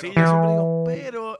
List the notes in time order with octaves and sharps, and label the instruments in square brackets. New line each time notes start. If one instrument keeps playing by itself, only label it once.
[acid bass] E3